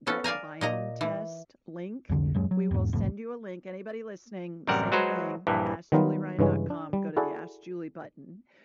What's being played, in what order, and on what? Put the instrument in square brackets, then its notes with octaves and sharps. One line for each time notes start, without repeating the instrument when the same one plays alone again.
[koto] B3 C#4 A4
D5 F5 G#5 A#5
A#2 D#5 A#5
E3
[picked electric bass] C2 F2 D3
D#1 F#2 F#3 G#3
F#3
E2 G#2
F#1 C2 F2 A2
[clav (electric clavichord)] A1 F#2 C3 G3 A#4 F#5
F#3 G#3 F#4 B4 C5 A#5
A#1 G2 E3
D#3 F#3 G3 B3 D#4 F4
G2 C#3 E3 G#3 C#4
D4
G3
E4 F#4 G#4 A4 D5